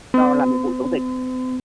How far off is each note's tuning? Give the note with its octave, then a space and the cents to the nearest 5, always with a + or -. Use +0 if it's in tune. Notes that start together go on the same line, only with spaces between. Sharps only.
C4 -45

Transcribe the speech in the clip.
do làm nhiệm vụ chống dịch.